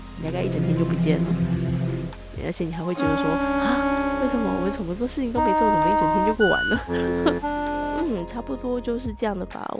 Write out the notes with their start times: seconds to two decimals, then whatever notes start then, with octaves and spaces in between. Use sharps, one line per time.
0.12 C3 E3 F3
2.97 C#4 D4
5.36 D#4
6.40 F#6
6.87 F2
7.42 D4